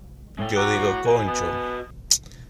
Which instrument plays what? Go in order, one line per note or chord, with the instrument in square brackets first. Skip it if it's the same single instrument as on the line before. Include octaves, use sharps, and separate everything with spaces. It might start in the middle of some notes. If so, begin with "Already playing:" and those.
[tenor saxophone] A2 [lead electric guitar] G#3 G5
[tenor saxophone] F#4 [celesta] A#5 D6 F#6
[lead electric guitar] A2
[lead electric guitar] F#4 D#5 [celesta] G#5
[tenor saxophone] B3